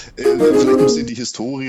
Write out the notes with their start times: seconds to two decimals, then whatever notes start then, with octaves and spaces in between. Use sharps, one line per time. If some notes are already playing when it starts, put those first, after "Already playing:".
0.24 F4 G#4
0.40 D#4 A#4
0.50 C4
0.53 D4 G#4
0.66 G4
0.73 C4
0.78 G#4
0.89 A#3